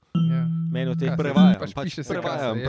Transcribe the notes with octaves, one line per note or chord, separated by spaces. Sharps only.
E3
F#3